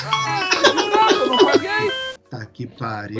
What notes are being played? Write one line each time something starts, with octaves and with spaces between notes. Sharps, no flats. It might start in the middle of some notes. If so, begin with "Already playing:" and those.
C#6
E4
F#4
C#5
G#4
F#4
G#4
B5
E5
E4
C5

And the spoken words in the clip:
Ah, foi de graça, eu não paguei. Tá que pariu.